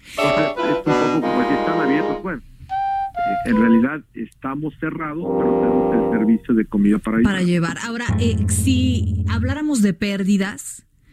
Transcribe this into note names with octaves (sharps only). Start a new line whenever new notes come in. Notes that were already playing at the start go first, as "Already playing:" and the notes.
D4 G4 G#4 C#5 D5 E5
G2 E4 F4 B4
B2 D4
G3 G#3 A#3 D#4 F4 G#4
G5
F5
B4
G2 F3 C4 G4 A#4
F2 G#2 A3